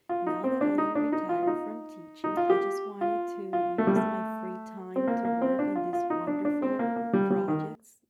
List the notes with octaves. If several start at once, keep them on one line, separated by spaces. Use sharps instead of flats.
F4
D#4
C4
D4
D#4
D4
D#4
F4
F4
D#4
D#4
F4
G4
F4
F4
A3
G3
A3
C4
A#3
A#3
C4
D4
F4
F4
D#4
D4
D4
C4
A#3
A#3
G3
G3
D#3